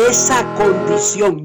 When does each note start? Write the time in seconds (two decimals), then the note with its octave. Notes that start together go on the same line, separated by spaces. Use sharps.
0.02 E2 B2 G#3 A#4
0.61 A#4
0.90 G#4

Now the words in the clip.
esa condición,